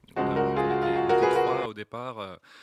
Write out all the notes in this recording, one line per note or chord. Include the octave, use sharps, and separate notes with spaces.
C#2 C#3 F3 G#3 F#4
F#4 A#4
F4 G#4
F#4
F4
F#4
F#4 A#4
G#4 B4
F#4 A#4